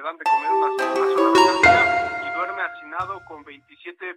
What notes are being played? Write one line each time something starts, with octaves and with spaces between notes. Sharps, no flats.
A5
G4
C4 E4 G#4 C5
F#4 G4
E4 C#5
F#4 A#5
F5 C7